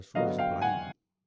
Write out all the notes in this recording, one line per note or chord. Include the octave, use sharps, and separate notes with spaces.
D3 F#3 B3 D#5 F5
F5 G5
F#5 G#5